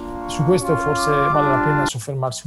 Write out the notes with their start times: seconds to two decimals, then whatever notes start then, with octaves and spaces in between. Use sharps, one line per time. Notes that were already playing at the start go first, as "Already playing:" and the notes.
Already playing: A#3 D4 F4
0.22 C#6
0.58 C#4 F4
0.94 D6
1.30 G3 D4 F4